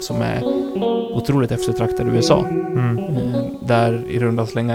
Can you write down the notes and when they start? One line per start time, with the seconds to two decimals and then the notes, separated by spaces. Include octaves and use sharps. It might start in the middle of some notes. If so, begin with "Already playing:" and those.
Already playing: F#4
0.10 D4
0.41 B3
0.46 C#4
0.75 G3
0.82 A#3
1.54 F#4
2.15 E3
2.27 F#3
2.50 E3
2.98 G3
3.17 B3
3.34 C#4
3.71 F#4
4.06 F#4
4.42 G4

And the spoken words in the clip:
som är otroligt eftertraktade i USA. Mm. Eh, där i runda slängar